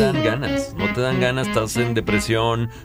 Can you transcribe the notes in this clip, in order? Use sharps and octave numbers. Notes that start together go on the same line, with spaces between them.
D#4
C#4
G#3
F#3
G#3
A#3
G#3